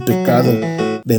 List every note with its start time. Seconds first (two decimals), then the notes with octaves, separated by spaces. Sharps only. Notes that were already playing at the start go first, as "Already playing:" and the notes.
Already playing: F#4
0.11 F#3
0.27 E3
0.45 A2
0.62 E3
0.79 A2 F#4